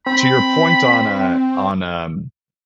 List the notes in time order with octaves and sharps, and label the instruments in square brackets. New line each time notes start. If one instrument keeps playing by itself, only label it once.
[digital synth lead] C4 [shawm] B5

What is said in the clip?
to your point on, uh, on, um,